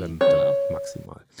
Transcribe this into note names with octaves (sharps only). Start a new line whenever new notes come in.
C#5